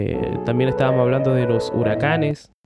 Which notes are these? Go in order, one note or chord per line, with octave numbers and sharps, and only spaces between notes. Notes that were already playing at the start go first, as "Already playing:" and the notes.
B1 B2 F#3 A4
G#4
A4
B4
C#5
D#5
C#5
D#5
D#5
C#5
B4
A4
B4
C#5
B1 A2 E3 D#5
E5
F#5
D#5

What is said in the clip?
También estábamos hablando de los huracanes.